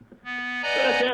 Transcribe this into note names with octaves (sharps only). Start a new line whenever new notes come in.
B3
B4 D5 D#5 F#5 G#5 A#5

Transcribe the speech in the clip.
ولك يا